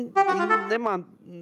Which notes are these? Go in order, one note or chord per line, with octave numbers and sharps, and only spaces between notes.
G4
F#4
F4
A4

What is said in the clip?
i nema,